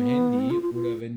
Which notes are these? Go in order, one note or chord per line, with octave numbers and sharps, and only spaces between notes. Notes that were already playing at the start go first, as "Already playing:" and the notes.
Already playing: B3
C4
F4
F4
F4